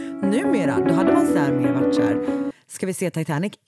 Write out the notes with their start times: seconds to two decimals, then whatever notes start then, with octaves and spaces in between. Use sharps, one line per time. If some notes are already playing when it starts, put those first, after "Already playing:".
Already playing: C#4 E4
0.23 C#4
0.44 C#4
0.64 C#4
0.76 F#4
0.86 C#4 E4
1.01 E4
1.07 D4 F#4
1.28 B3
1.48 B3
1.64 C#4
1.80 B3 D4
1.96 B3 D4
2.12 B3
2.28 C#4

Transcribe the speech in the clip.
Numera, då hade man så här mer varit så här, ska vi se Titanic?